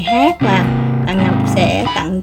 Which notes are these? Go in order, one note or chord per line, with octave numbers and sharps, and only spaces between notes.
F5
C3 A#3
G#2 C3
D3 B5